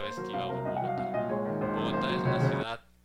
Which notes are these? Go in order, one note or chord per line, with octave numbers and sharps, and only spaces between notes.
A#3 C5
F#3 A#4
C2 F5
C3 A#4
C2 D#5
F#5
F#3
F5
C2 F5
A#2 D#5
G#3 C#5
D#3
G#1 C5
F#2
A#3 C5
F#3
C#2 C#5
C#3 C#5